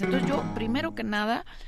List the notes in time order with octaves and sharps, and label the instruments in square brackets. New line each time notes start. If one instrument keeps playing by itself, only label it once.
[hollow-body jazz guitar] F#3
F#2
E2
G#2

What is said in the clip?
Entonces yo, primero que nada,